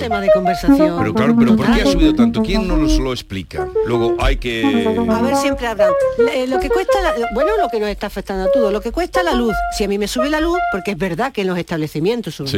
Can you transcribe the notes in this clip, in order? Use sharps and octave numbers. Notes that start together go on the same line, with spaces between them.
F5
D#5
F5
C#4
D#4
C4
A3
A#3
A#3
A3
A#3
C#4
D#4
A#3
A3
A3
D#4
F#4
A4
F4
C#4
A#3
A3
A#3
A3
A#3
C#4
D#5
C#5
C5
A#4
F#4
A#4
C5
D#5
F5
D#5
F5
C#5
C5
F#4
F5
D#5
D#5
F5